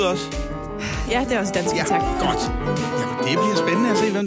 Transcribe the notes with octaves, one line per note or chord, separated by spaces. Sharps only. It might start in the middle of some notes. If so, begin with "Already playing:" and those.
Already playing: C#4
D#3 G#4
D4
D#3
G#3
D#3
G3
B3
G3
E3 A4
C#4 G#4
G4
C#4 F4
F#4
E3
A4
B3 A#4
D3
B4
B3 A#4
B4
B3
A#4
C3 B4
A3 C5
E3 B4
C#4 A#4
G#4
F3 A4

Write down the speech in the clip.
også? Ja, det er også dansk, Ja, tak. godt. Jamen, det bliver spændende at se, hvem